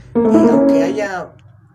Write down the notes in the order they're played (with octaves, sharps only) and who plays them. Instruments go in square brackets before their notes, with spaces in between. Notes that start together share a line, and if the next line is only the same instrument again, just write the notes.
[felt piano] A#3
A3
E4
A#3
C#4